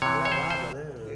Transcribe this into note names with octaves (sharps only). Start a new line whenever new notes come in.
C3 E3 C#5
C#5
C5
C5